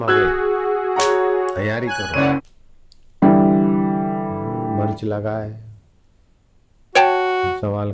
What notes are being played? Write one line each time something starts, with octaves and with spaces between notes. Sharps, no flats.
F#4 G#4 E6 F#6 G#6
C#5 F#5 A#5
G#5 F#6
F#1 C#2 C#5 D5 F#5 D#7
D3 E3 G3
F#4 C#5 G5 A5